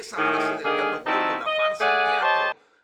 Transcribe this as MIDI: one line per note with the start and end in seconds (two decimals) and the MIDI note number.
0.17 0.55 45
0.17 0.55 51
0.17 0.55 68
0.64 0.95 50
0.64 0.95 51
0.64 0.95 58
0.64 0.95 68
1.06 1.36 55
1.06 1.36 60
1.06 1.36 63
1.06 1.36 64
1.06 1.36 66
1.06 1.36 81
1.46 1.71 75
1.81 2.21 57
1.81 2.21 68
1.81 2.21 74
1.81 2.21 78
1.81 2.21 80
2.21 2.50 67
2.21 2.50 72
2.21 2.50 73
2.21 2.50 75
2.21 2.50 81